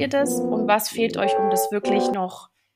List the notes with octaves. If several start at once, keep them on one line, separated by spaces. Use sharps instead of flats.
F#2 F3 A#3 B3
A1 F2
A4 C#5 G5
B3 F#4 G4 C5 D5 G5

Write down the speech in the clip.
ihr das und was fehlt euch, um das wirklich noch